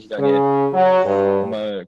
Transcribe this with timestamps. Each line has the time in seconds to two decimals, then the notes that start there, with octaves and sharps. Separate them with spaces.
0.19 C#3
0.73 F#3
1.04 G2